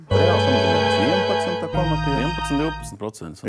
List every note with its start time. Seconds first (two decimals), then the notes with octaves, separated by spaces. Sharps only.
0.11 G2 A3 G#4 A#4 B4 C#5 G#5 G6
1.73 A1 D#3 F5 A#5 D#6 G6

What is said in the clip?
reāli samazinājās 11 ar komatiem. 11, 12%.